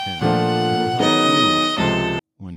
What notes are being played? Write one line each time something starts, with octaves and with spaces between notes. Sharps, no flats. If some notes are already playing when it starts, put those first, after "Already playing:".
Already playing: G5
A#2 F3 A3 D4 F4 F#5
D#3 F#3 B3 D#4 G#4 D#5
C#2 C3 F3 G#3 A4